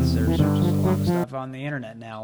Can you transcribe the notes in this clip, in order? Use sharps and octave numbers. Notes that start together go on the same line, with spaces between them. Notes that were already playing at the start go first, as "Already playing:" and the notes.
Already playing: E2 C3
E3
G2 D3 D#3
F3
F#3
F3